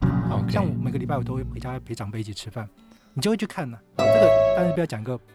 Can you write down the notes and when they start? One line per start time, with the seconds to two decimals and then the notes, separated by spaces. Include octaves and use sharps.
0.02 A#1 A#2 C#3 F#3
3.99 A1 C#5 E5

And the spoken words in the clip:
好.像我每个礼拜我都会陪家陪长辈一起吃饭，你就会去看呢。好，这个但是不要讲一个